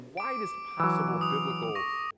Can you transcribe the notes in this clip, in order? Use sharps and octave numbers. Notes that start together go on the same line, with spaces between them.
D6 D7
E3 F#3
D#6 F7
C#6 A#6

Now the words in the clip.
widest possible biblical